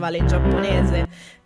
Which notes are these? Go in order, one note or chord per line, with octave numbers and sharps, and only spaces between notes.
C2
G3
C2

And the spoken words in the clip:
vale in giapponese